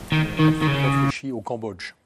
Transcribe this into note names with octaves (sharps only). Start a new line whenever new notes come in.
D#3
D#3
D#3
C#3